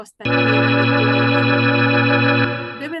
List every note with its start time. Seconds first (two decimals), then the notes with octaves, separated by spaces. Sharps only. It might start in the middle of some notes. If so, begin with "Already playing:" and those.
0.25 A#2 C#4 B4 D5 G#5 E6